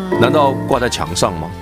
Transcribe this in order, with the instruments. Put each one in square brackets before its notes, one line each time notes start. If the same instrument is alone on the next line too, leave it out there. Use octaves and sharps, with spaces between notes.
[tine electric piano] A2 F3 A3 D4 [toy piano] F4